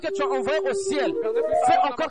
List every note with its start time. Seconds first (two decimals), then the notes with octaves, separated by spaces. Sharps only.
0.09 G4
0.85 G4
0.95 G4
1.04 E4
1.14 A#4
1.24 A4
1.33 A#4
1.43 D#5
1.53 F5
1.62 F#5